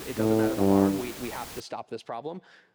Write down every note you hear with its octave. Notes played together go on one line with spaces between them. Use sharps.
A2
G2